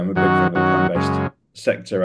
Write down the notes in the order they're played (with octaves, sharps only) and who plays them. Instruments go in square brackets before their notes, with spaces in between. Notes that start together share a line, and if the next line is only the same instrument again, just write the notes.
[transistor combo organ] F#2 D#3 F#3 C#4 F#4
F#2 D#3 F#3 C#4 F#4
F#2 C#3 G#3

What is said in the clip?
I'm a big fan of the plant-based sector.